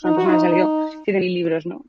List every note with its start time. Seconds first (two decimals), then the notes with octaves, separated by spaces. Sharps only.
0.04 D#4
0.17 F#4
0.28 D#4
0.48 D#4